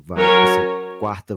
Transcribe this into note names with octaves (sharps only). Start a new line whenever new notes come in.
F#3 C#4 A#4 C#5